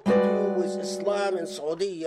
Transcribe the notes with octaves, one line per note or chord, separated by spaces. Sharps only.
G3 G#3 F#4 B4 D5